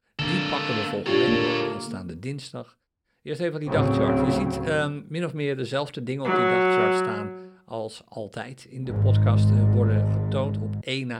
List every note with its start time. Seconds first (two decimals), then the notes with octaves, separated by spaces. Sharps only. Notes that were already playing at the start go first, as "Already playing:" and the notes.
0.19 D3 A#3 A4
1.07 D4 F4 G4 A4 C#5
1.28 A#3
3.67 D2 A2 C#3 F#3 C4
6.25 F#3
8.84 G#1 G#2